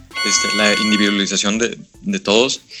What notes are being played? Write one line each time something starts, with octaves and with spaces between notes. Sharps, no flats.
C#6 F#6 C7